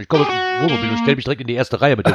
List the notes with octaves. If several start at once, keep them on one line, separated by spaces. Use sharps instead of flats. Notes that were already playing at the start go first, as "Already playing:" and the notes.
G4 G#4
F#4
A#3